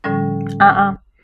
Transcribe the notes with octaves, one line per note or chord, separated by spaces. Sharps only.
A2 D3 F3 G3 C#4